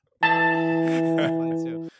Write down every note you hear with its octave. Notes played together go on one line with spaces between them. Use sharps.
E3 A5